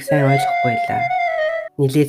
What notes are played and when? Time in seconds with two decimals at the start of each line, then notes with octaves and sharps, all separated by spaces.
0.08 C#5
0.18 E5
0.28 F5
0.38 F#5
0.49 F5
0.89 F#5
0.99 F5
1.09 F#5
1.18 F5
1.27 E5
1.38 D#5
1.49 E5